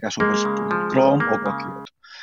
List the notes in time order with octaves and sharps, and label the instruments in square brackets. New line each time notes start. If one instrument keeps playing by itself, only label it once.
[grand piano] G#3 [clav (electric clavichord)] A#3
[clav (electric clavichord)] C#3
F3
C#3
A#3
C#3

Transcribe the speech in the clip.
caso pues, pues el Chrome o cualquier otro.